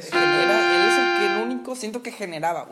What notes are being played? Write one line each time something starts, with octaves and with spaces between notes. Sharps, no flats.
F4 G5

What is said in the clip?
Genera, pero- él es el que el único siento que generaba, güey.